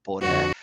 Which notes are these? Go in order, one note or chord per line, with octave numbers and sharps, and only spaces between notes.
F2 D3 F3 F#4